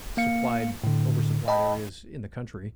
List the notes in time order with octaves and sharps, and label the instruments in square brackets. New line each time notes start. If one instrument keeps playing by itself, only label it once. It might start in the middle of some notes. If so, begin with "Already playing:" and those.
[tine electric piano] A#3 F5 C#7
A2 D3
D#5 G5 A5 B5